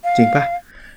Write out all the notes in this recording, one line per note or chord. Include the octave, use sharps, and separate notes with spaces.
F5